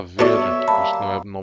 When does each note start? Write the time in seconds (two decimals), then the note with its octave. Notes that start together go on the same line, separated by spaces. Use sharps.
0.19 B2 A4 C#5 D5 E5
0.68 G3 A#3 A5 B5